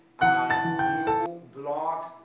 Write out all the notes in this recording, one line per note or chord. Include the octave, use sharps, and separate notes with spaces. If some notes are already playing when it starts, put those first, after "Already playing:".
E3 F#5 F#6
A5 A6
E3
G5 G6
A4 A5